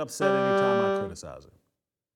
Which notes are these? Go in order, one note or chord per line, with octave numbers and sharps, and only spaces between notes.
G3